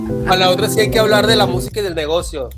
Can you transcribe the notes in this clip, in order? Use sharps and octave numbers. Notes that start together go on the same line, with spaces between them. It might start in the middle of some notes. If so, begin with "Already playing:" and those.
Already playing: A2
C3 B4
F3
C4
C3
B2 C5
G3 D5
B3 C5
B2 B4
C3